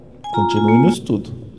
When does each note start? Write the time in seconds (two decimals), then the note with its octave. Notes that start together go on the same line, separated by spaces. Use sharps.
0.24 G#5
0.34 F4 A#5
0.51 F4
0.57 G#5
0.68 A#3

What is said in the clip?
continue no estudo.